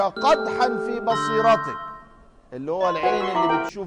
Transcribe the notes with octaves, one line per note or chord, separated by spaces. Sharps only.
A3 G4 F6
D3 C6 E6 G6 A#6
D#5 C6
F#4 B4 F#5 G#5
C6 C#6 E6
E4 E5 B5 D6
A#4 G5